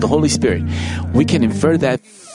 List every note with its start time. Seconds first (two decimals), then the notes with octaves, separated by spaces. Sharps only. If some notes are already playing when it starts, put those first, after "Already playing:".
Already playing: F2 D3 A#3
0.48 F2 D3
1.14 G2 D3 A#3
1.31 G#3
1.48 G3
1.64 F3
1.83 D3